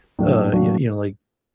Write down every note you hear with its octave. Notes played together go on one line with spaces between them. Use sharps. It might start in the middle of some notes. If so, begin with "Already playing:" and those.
A2 F#3 A#3 D4 F#4
A2 F#3 A#3 D4 F#4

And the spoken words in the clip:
uh, you, you know, like